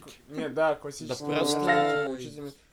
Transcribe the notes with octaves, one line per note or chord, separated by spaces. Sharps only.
D3
A4 F5 A#6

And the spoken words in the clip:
как- Не, да, классический Да пример, что, просто типа, учитель...